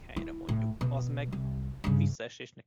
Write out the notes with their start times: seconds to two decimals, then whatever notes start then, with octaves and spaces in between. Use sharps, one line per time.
0.16 E4
0.49 A2
0.81 B2
1.32 C2
1.84 G2 C#3